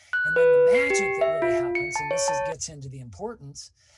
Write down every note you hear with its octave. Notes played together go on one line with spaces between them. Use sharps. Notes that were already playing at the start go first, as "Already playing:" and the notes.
F#6
B4
C7
G4
E5
F4
C#7
A5
C#5
A5